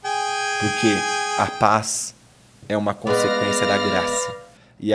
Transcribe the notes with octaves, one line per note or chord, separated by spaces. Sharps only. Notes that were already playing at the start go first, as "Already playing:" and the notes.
G#4 G5 G#5
G#3 B3 B4 D5 F5 F6 A#6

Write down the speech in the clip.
Porque a paz é uma consequência da graça. E